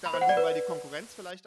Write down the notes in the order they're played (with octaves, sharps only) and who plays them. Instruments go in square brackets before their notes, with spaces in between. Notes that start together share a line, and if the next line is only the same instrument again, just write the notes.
[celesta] B5
C5
F#5
D5
B4